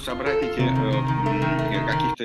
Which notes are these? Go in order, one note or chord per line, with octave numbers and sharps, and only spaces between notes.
F4
A4
F4
C3 D#3
D#3
D#3
D#3
A3
D#3
A3
D#3
D#3